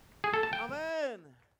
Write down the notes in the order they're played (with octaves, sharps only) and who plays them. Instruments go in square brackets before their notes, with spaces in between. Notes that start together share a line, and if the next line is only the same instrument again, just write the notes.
[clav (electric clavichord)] G#4
A4
A5
G5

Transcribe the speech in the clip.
Amén.